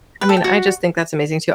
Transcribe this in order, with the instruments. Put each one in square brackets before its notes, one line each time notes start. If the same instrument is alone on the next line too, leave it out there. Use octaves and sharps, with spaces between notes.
[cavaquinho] B4
A4
G5
F#4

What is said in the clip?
I mean, I just think that's amazing too.